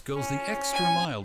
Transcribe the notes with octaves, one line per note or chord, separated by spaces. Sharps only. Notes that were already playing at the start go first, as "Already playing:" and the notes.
C#4
G#5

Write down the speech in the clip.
goes the extra mile